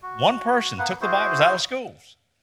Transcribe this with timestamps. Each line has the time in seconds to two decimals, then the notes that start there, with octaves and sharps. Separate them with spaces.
0.03 F#4
0.78 A#3 B3 B4 F#5
1.01 E4 F#4 G#4 C5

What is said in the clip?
One person took the Bibles out of schools.